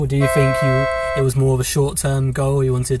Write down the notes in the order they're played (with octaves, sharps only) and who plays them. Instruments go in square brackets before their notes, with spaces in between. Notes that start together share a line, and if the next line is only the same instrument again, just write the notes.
[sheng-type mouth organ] C5 E5 C#6